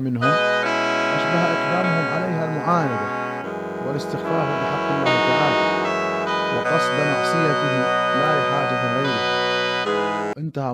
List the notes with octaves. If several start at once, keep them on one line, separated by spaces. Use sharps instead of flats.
B2 G#3 B4 D#5
C#4 E4
C#4
C#4
F#2 E3 G#3
C#4 E4
D#4 F#4
C#5 E5
B4 D#5
B2 F#3 B4 D#5
B4 D#5
G#2 E3 G#3 G#4 B4